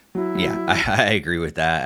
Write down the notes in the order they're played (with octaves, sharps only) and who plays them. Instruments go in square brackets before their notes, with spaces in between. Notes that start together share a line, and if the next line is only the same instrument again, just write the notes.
[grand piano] F#3 [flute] E4
[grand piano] F#3
F#3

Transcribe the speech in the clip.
Yeah, I, I, agree with that.